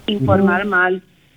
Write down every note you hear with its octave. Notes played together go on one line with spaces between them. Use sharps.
C3
G2
G3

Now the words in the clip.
informar mal